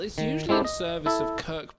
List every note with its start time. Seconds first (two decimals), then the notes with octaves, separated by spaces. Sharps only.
0.18 D#3
0.49 G#3 C4 E4 G4 A4
0.65 D#5
1.06 E4 A4 E5